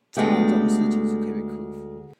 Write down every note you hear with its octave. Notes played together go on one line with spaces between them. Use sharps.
D2 G#3 A3 B3 G4